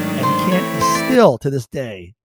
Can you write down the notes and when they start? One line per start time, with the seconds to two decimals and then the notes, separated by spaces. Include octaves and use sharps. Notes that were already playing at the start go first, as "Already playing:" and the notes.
Already playing: G#2 D#3 F#3 A3 D4
0.23 C5
0.51 E3 A3 C4 E4 A4 C#5
0.81 C5
0.95 D5